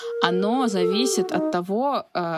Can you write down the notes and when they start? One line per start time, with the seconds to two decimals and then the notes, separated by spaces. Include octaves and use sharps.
0.02 A#4
0.56 A4
0.74 A4
0.93 G4
1.12 F#4
1.29 D#4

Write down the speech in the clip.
оно зависит от того, э,